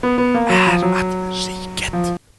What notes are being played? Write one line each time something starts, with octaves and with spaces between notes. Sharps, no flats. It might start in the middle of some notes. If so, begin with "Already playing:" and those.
B3
B3
A#3
F#3
F3
F#3
F3